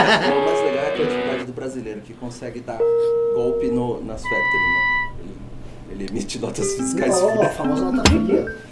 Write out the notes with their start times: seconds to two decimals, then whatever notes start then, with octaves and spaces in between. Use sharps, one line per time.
0.23 G#4 A#4 C#5
0.95 B3 F#4 A#4
2.80 A#4
4.26 B5
6.62 G4
6.79 C4
7.00 A6
7.13 D#6
7.28 A6
7.42 G6
7.64 C4
7.77 C4
7.94 F6
8.13 A3
8.29 A4
8.47 G6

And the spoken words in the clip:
o mais legal é a criatividade do brasileiro, que consegue dar golpe no, nas factoring, né? Ele, ele emite notas fiscais Ó, a fúteis. famosa nota fria.